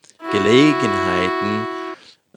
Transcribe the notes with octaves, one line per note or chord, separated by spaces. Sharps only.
E4 F#4